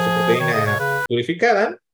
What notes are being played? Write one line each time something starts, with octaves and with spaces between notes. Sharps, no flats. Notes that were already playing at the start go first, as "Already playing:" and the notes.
Already playing: F3 G#4
D#5
D#3 C#5
C#3 D#5
B2 C#5
C#3 B4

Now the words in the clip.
su proteína purificada.